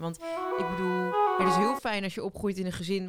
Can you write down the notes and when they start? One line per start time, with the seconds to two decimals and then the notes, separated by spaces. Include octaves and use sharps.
0.21 E4
0.37 F#4
0.52 B4
1.12 G#4
1.27 F#4
1.42 C#4